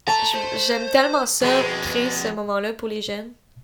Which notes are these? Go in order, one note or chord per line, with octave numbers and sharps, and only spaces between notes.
A3 A5 A#5
C5
F2 B2 G#3 B4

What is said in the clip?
j'aime tellement ça, créer ce moment-là pour les jeunes.